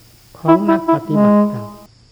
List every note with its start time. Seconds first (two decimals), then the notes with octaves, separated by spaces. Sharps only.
0.48 E4
0.68 E4
0.88 E4
1.07 G#3